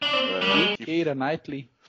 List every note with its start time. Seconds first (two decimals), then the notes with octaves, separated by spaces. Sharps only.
0.02 D4
0.13 C4
0.42 G3
0.51 G#3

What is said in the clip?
eh, e que Keira Knightley.